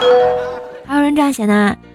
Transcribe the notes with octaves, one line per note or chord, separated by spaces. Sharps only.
B4
F#5
D#5